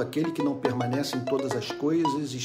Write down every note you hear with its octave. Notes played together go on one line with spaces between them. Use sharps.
E4
B4
B3
F#5
F3
F4
E5
C#5
G#3
F4
B5